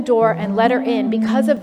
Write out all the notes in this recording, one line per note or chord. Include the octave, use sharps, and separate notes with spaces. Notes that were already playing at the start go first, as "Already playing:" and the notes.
E3
G3
C4
C4
A3
A3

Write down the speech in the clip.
door and let her in because of